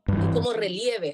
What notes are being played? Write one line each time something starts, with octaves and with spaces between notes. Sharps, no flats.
G2 E3 F3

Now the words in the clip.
como relieve.